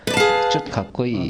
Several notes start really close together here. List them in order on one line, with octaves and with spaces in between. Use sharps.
B4 D5 A5 F5 G#4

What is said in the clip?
ちょっとかっこいい。